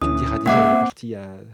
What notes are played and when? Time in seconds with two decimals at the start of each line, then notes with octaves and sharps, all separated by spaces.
0.02 D2 E3 C#4 D#6
0.46 C#2 G#3 A#3 C#4 E5 F#5 D6
0.70 C4